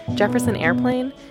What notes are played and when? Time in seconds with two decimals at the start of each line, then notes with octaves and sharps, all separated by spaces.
0.08 B2
0.27 B3
0.46 B2
0.65 B3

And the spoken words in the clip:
Jefferson Airplane,